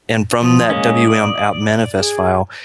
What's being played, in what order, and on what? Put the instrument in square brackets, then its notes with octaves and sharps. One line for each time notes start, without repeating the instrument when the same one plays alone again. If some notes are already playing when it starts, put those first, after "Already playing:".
[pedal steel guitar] F3 [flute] D#6
[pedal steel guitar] G#3 A#3 C#4
D5
[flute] G#4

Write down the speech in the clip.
And from that WM app manifest file,